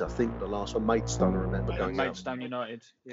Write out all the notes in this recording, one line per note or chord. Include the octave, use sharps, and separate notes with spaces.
A#1
F#2 F#3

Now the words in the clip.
I think the last one, Maidstone, I remember going Maidstone out, United yeah.